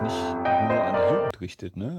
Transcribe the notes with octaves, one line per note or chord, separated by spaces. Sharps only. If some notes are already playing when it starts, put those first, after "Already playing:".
Already playing: G1 F2 C3
D#5 G5
C5 D#5
A#4 D5